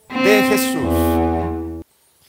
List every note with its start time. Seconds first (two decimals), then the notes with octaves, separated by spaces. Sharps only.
0.13 C4
0.82 E2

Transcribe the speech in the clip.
de Jesús.